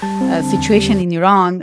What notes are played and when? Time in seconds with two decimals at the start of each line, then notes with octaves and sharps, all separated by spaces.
0.02 G3 A5
0.21 C4
0.39 D3
0.58 E2
0.76 G3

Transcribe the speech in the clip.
uh, situation in Iran.